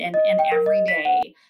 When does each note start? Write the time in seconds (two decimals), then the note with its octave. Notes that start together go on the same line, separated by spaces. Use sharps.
0.14 D#5
0.39 G5
0.52 A#4
0.66 D#5
0.88 B6
1.05 F#5